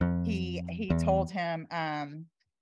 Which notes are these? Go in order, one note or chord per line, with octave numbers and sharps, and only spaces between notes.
F2
E2